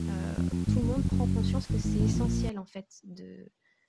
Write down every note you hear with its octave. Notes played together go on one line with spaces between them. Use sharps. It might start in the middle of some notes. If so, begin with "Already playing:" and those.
Already playing: E2
F2
F2
G#1 G#2
G1 G2
F#1 F#2
F2
F#1 F#2
G#1 G#2
G#1 G#2
A1 A2
A#1 A#2